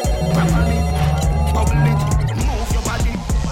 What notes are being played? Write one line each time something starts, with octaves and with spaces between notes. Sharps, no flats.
D2 E3
D2
D3
D2
D2 D3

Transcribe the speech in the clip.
properly. Bubble it, move your body.